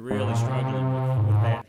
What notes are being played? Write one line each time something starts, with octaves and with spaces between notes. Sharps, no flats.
G#2
A#2
C3
G#2
G#2
A#2